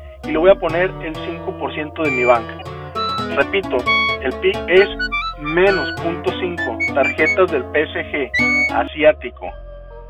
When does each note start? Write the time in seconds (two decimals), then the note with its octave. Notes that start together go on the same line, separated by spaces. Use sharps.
0.24 B3 D4
0.69 D3 F#3
1.14 E3
2.05 D3 D7
2.35 E3
2.65 D3 F#3
2.95 F#3 A3 E6
3.09 C#4
3.18 G#3 B3
3.31 E4
3.41 D4 F#4
3.63 C#4 E4
3.79 D4
3.86 A3 C#4 C#6
4.09 A3 C#4
4.31 A3 C#4
4.54 A3 C#4
4.77 A3 C#4 F#6
4.99 F#6
5.11 D6
5.22 E6
5.44 D6
5.67 E3 F#6
5.97 D3 F#3
6.27 B3 D4
6.58 C#4 E4 A6
6.80 C#7
6.88 B3 D4
7.03 D7
7.18 G#3 B3
7.25 C#7
7.48 A3 C#4
8.34 B6
8.39 B3 D4 C#7
8.69 C#4 E4